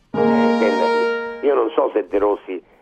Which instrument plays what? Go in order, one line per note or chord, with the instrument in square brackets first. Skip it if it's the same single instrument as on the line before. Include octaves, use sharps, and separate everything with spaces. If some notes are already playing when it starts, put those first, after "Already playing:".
[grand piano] G#3 A#3 [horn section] A#4